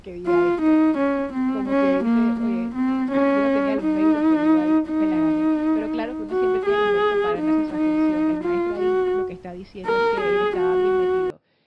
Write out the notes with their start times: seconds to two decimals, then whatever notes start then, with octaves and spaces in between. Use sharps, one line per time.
0.26 F4
0.61 D#4
0.97 C#4
1.33 C4
1.68 C#4
2.04 A#3
2.40 A#3
2.74 C4
3.11 C#4
3.81 D#4
4.88 D#4
6.30 F#4
6.66 G#4
7.37 D#4
7.73 D#4
8.43 F4
8.79 F#4
9.86 A#4
10.20 G#4
10.57 F#4